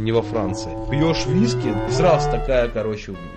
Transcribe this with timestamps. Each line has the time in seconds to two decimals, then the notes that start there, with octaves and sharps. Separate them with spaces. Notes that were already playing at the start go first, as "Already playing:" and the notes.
0.12 G#2
0.40 G#2
0.49 A2
0.86 A2
1.25 B2
1.62 G#2
1.74 A2
1.87 B2
1.94 C3
1.99 D3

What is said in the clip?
не во Франции. Пьешь виски, и сразу такая, короче,